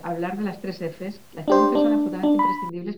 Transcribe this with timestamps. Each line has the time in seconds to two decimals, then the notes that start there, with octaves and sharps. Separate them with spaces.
1.48 D4 G4 C5
1.75 D4
2.23 D4
2.39 B5